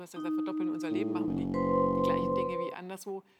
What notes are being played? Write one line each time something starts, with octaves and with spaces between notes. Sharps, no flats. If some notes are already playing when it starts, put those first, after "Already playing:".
D#4
A2
F#1
B4 C5 C6